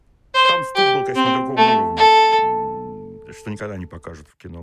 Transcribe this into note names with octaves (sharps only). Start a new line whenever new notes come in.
C5
G4
C4
A3
A4